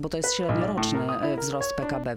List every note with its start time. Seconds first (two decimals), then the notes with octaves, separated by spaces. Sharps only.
0.24 B4
0.49 B1
0.61 D5
0.78 A2
0.95 A#4
1.09 D#6
1.22 E4
1.38 A#4
1.61 C#5
1.82 D4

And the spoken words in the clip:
bo to jest średnioroczny e, wzrost PKB,